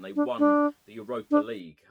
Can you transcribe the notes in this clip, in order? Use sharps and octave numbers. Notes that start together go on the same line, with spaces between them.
D4
D4
D4